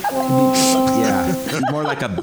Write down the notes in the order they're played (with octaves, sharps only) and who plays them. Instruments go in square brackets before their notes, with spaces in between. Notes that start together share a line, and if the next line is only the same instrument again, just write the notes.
[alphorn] C4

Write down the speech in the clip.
It'd be, yeah, it'd be more like a.